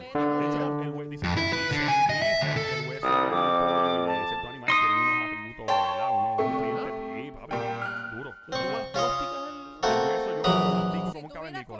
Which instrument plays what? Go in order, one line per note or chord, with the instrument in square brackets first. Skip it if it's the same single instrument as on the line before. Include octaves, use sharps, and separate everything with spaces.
[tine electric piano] D3
[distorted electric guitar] F2
E4
B4
D3
G#5
D#5
E5
D2
A4
[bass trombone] C2 [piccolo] D#6
[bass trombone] F2 [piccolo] D6
[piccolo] A5
[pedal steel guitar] D#4 C6 D#6
[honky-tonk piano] C#5 A5 C#6 [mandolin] G5 C6
[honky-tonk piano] C3 A3 C#6
A#2 G3 G5
F6 F#6
[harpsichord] C4 C#6
C#4 F4 C#5 D#5
A3 A#3 C4 F#4 A4
A#1 E3 F#3 A#5 B5 D#6